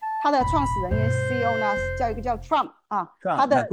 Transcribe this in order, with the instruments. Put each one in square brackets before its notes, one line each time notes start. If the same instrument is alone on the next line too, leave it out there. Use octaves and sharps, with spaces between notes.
[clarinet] A5
[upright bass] E1 A1 [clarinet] B5
[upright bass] G2 B2 [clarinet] C5
[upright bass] F1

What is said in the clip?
他的创始人跟 CEO 呢，叫一个叫 Trump 啊，他的